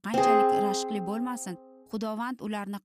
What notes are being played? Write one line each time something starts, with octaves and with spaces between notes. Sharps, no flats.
C4 G#4